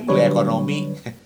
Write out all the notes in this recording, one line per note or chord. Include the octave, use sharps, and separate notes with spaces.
D3 F#3 G3 D4 B4 C#5